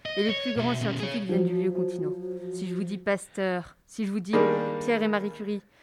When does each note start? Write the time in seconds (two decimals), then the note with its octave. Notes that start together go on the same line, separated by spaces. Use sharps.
0.06 D#5
0.29 C#5
0.56 B2 E5
0.81 B2 C#4
1.00 G#4 C#5
1.29 F3 F#3
4.33 D#3 G3 G#3 A#3 D4